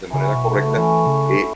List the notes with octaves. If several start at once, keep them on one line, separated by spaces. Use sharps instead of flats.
C#3 E3
F#3
B2
A3
C#3
F#4
E4
E3 C#4
C#3 F#4
F#4
E4